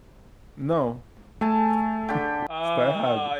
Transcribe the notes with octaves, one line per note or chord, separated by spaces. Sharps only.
A3 A4 G#5 A5
D3 G4